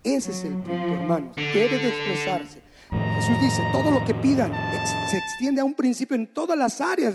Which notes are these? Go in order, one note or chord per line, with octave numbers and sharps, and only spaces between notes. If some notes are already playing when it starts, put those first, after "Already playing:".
F#3
F3
D3
F2 A2 D#3 A#5
A5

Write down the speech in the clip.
Ese es el punto, hermanos. Debe de expresarse. Jesús dice, todo lo que pidan se extiende a un principio en todas las áreas